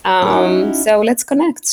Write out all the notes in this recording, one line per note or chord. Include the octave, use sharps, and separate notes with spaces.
C#4 D#4 E4 F#4 G#4